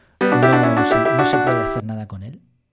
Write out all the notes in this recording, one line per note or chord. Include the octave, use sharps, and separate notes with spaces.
G3 B3
D4 F#4
E4 G4
D4 F#4
C#4 E4
D4 F#4
E4 G4
E4 G4
D4 F#4
D4 F#4
E4 G4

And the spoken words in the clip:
no se, no se puede hacer nada con él.